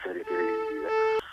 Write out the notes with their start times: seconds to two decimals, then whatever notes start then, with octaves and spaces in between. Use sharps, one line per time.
0.25 A4
0.87 A4